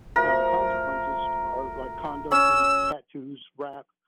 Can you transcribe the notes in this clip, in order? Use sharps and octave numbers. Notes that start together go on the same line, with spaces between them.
F3 A3 F#4 A#4
C#4 E6